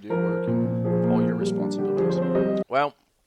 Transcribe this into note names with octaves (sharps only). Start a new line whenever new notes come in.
F3 A#4
F3
A#2
A#2
F3 G#4
A#3
A#3
G3
D4
D3 G4
F3 G#4
C5
C4
C5
G3 D#5